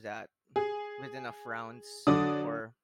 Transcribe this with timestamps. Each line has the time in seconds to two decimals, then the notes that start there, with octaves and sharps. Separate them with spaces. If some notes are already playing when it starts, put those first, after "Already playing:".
0.56 G#4
2.07 D3 F#3 D5 D#6